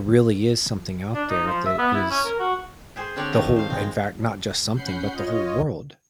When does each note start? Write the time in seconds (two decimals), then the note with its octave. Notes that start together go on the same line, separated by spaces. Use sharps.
1.15 D4
1.29 D#4
1.46 F3
1.66 E5
1.78 B3
1.94 E4
2.11 C#4
2.25 A#4
2.39 F#4
2.96 G4 G#4 C5
3.16 D3 C4 D4 C#5 D5
3.32 D#3 F3 G3 A3
3.56 C5 F5
3.70 G#3 C4
4.73 C#4 F#5 B5 G6 C7
5.11 F4 C#5 D#5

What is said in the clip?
really is something out there that is the whole in fact not just something but the whole world